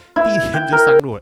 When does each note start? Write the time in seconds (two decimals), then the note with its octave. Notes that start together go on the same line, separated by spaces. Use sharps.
0.16 E4
0.54 G5
0.72 A#4